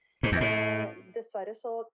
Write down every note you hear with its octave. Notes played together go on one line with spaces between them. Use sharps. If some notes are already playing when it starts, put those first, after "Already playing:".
G#2
E2
A2